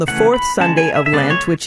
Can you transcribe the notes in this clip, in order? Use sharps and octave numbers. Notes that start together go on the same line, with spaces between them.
C#3 E3 A3 C#4 F#5
B5
D3 G#3 C#4 A5
G#5
E5
E5
C#3 G#3 B3 D5
C#5